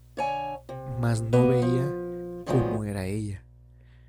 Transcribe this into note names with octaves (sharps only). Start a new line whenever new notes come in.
D3 C#5 G#5
C3
A#3 B3 B4 D#5
F3
A#2 D#3 F3 F#3 G#3 B3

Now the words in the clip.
mas no veía cómo era ella.